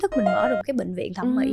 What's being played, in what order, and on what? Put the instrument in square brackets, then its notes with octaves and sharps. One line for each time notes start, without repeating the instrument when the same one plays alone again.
[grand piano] D#5
F5
D#5